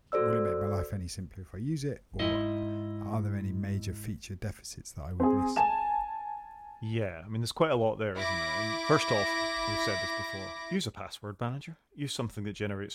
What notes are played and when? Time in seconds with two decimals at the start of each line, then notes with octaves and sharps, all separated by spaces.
0.12 F#4 A4 C5 D5 E6
2.19 G#2 E4 D#5
5.20 C4 G#4
5.56 G#5 A5 E7
8.15 E4 D6 A#6